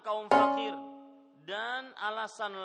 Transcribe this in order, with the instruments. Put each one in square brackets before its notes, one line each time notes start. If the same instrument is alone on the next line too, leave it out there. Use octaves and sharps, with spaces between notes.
[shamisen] C#4 [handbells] D5 C6 F6